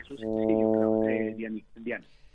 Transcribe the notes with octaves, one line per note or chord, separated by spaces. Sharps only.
A2